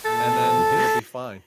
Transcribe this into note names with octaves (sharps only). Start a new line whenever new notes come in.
A#2 A4
F3